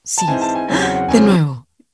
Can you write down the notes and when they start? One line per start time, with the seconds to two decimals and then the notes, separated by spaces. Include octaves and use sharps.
0.18 A5
0.28 G#2 E3 C4 G#5
0.41 A5
0.55 G#5
0.68 E2 C#3 F#3 C4 G#5
0.82 F#5
0.95 F#5
1.08 E2 C#3 F#3 C4 G#5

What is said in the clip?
Sí. De nuevo.